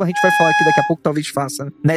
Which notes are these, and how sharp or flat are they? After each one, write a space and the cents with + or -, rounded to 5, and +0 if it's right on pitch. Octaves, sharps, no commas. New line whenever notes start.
G#5 +5